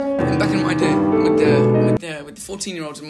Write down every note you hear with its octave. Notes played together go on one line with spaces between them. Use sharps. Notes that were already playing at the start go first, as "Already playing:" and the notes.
Already playing: C#4 C#5
E2 C3 D#3
G2 D#3 G3 B3
A3 A4
B2 G#3 B3 D4
D#4 D#5